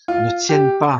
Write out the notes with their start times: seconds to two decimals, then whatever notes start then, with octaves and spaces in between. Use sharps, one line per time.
0.08 F4
0.49 G4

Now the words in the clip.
ne tiennent pas.